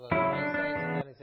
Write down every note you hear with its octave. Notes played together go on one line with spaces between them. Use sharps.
C#3 F#3 C#4 E4
D4
D4
C#3 E3 B3